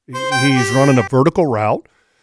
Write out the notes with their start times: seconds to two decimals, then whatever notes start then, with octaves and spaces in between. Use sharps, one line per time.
0.14 C5
0.31 G5
0.57 G4